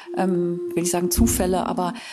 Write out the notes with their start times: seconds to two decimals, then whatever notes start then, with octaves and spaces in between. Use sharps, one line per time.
0.06 F4
1.17 A#3 C4